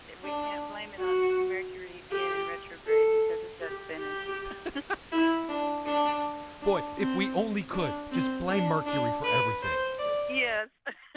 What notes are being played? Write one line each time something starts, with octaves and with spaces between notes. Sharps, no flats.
D4
F#4
G4
A4
G4
G4
E4
D4
D4
D4
C4
D4
C4
D4
D4
B4
C5
D5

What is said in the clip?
we can't blame it on Mercury being in retrograde because it just finished. Boy, if we only could just blame Mercury for everything. Yes.